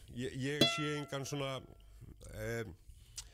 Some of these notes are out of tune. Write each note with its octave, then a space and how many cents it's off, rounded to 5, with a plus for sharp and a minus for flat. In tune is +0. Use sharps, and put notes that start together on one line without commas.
E5 +45